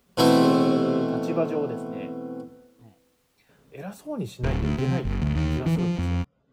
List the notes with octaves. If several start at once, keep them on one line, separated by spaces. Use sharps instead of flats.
B2 E3 A3 C4 E5
D1
D2
C3
F#1
D2
D#2
E3
F3
F2